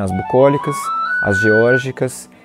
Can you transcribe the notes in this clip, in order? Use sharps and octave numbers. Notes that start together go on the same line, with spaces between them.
F#5
A5
B5
C#6
E6
F#6
F#6